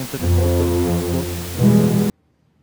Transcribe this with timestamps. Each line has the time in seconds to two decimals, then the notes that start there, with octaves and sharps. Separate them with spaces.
0.22 F2
1.57 B2 E3 G3 G#3